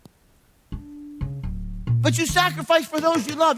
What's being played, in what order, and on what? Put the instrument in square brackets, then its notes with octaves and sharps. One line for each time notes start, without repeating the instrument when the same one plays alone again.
[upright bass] D4
C#3
D1
A#2
D#3